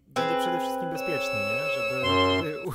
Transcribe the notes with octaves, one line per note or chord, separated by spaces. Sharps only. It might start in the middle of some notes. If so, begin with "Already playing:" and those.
C4 G#4 B4
C#5 E6
F#2 C6